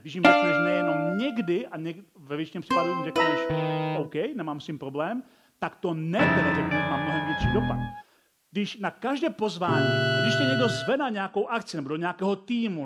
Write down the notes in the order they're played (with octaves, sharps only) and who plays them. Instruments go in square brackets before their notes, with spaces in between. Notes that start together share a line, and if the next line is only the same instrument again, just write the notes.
[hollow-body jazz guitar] D4 [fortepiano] F5
[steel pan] C4 [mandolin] C5
[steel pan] E4 E5 A#5 [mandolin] B4
[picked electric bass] D#3
[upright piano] G1 F2 C#3 [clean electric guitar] D#4 E4 E5 [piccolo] A6
[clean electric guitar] D5 [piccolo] G#5
[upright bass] E1 B2
[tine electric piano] A#2 C#3 G4 [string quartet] E5 F#6